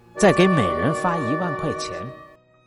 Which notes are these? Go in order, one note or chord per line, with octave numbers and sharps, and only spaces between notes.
D#3 F#4 D5